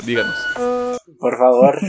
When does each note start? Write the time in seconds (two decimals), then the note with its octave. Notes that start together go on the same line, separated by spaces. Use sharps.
0.15 F#6
0.58 B3